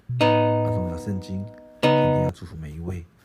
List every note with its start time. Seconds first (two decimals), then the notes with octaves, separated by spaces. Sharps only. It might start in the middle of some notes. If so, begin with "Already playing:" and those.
0.09 B2
0.21 A2 B3 D#4
1.83 C#3 B3 D#4